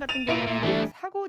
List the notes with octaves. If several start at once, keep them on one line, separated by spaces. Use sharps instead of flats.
A6 D#7 F7
A#2 B3 E4 D7 F7
A#2
E3 G3 A3 D4